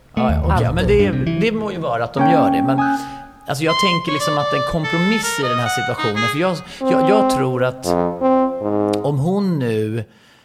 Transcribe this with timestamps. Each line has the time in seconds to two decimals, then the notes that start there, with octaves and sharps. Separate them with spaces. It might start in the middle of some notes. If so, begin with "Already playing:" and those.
0.17 A3
0.29 D#2
0.44 D#2
0.56 A#2
0.69 D1
0.86 B1
0.99 G2
1.13 C3
1.27 E3
2.17 A#3 C#4 G5
2.78 G#5 D#6 E6 F#6 G6
3.69 C6
4.08 C#5
4.20 D5
4.38 D5
4.84 A4
5.23 A#4
5.43 D#5
5.66 F#5
5.98 D#4
6.16 G#4
6.82 C4
7.85 F2
8.21 C4
8.61 G#2